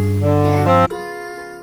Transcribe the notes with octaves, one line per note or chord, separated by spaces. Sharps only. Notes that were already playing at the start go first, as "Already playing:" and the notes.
Already playing: G2
D3
F3 C4